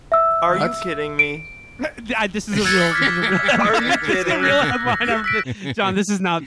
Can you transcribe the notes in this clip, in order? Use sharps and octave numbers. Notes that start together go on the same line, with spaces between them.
E5 E6
D7
E6 F#6 G#6 A6 C#7
D6 F6 G#6 B6
E6 F#6 A#6
E6 B6 D7